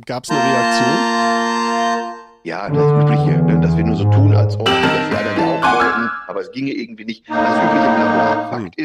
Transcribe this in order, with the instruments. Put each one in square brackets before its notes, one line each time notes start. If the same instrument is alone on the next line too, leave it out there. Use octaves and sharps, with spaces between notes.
[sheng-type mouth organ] A#3 F4 A5 A#5 G6
[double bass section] D3
E2
G#2
[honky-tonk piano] F2 G4 E6 E7 F#7
D#3 A#4 A5 E7
G#2
E3 A5
F#5 G#5 C6 D6 F#6
E6 F6 G#6
[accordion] A2 A#3 D#4